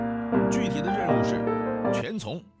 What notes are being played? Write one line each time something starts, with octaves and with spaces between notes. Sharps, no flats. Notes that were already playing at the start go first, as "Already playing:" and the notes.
Already playing: C2 A#2 G3 A#3 F5
C2 A#2 G3 A#3
G5
F5
C2 A#2 G3 A#3 D#5
A4
C5
A#2 G3 A#3 D5